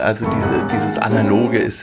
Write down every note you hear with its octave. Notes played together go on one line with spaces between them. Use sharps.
F#1 F2 A2 A4 A5 C#6
E1 E2 G3 F#5 F#6
D#3 G#3 A#3 F#5 A6
A2
G3 A3 A#3 C4 C#4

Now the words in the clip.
Also diese, dieses Analoge ist